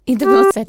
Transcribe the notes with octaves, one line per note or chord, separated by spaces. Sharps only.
G4